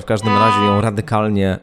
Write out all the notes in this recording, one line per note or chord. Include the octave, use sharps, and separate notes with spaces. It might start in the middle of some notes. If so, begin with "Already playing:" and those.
B3 B5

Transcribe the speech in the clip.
w każdym razie ją radykalnie